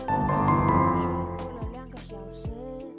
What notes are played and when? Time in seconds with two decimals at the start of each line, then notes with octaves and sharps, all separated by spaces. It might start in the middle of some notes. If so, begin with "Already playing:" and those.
0.08 G1 A5
0.29 G1 C6
0.48 E3 C6
0.68 F2 B5